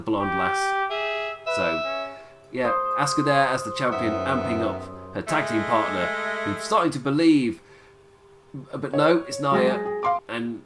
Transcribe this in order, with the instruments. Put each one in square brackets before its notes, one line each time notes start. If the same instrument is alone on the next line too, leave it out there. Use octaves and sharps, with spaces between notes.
[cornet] G4
[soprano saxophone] G#4 [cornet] E5
[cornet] B4 [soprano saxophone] E5
[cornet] C#4
[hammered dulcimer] C5 [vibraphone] D#6
[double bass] F#2 [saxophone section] D#3 B3 E5
[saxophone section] G#3 A3
[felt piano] C#5
F#3 G#3 A#6
G#4
G#4
F5 C6 D6